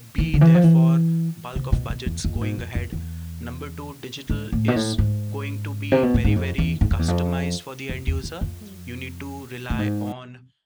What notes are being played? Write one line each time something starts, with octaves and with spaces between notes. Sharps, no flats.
E3
D3
E3
F3
E3
C3
B2
B2
E2
F2
A2
G#2
F2
F2
E2
G#2
A2
B2
A2
G#2
C3
B2
A2
G#2
F2
E2
G#2
F2
E2
F2
F2
E2
F2
F2
A2
G#2